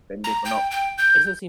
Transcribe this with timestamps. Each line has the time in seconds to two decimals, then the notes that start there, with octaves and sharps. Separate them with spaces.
0.24 A#5
0.45 G5
0.71 G5
0.98 G6